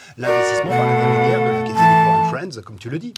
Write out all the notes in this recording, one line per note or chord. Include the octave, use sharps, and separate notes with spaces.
F#4 A#4 D5
B2 A3 A4 F#5
E3 A5